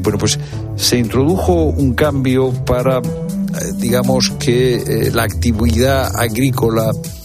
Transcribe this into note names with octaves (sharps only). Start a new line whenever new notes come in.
D3
A2
G2
G2
G2
E2
E2
G2
G2
C3
D3
E3
E3
G3
E3
G3
G3
D3
D3
G2
E2
E2
G2
A2
C3
D3
E3